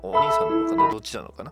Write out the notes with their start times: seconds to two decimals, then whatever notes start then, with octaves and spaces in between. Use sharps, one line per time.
0.13 A4 E5 B5 E6
0.38 A4
0.49 E4
0.78 D#3 B5